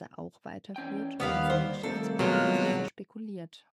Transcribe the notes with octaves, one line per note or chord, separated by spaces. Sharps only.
E2 C#4 G5
D#2 G3 A#3 B3 B4 F5
C5
C3 D#3 G3 A3 A#3 A4
B2 F#3 G#3 F4